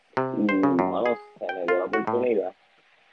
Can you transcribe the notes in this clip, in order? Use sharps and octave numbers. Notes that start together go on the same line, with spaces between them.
C3
C5
C#3
F#2
G#4
G5
F4
F#4
A2